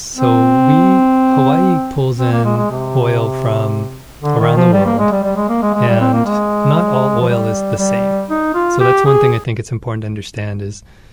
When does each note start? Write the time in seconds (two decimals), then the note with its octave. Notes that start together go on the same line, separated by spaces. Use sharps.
0.16 C4
2.19 C4
2.32 A#3
2.45 G#3
2.58 G#3
2.70 C3
4.22 D3
4.40 D#3
4.57 F3
4.73 G3
4.86 A#3
4.99 G#3
5.12 G3
5.24 G3
5.36 G#3
5.49 A#3
5.63 G#3
5.75 G#3
5.88 G3
6.01 C4
6.13 A#3
6.25 G#3
7.21 F3
7.28 G3
7.79 G3
8.30 D#4
8.55 F4
8.80 G4
9.06 G#4